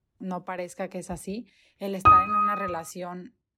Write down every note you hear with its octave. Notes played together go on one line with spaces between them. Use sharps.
D#6